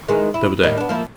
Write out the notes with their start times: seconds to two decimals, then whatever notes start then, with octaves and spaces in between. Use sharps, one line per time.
0.08 D#3 E3 G#3
0.34 E4
0.63 A2 D#3 G3
0.77 B3 D4
0.89 F3 A#3 E4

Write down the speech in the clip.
对不对？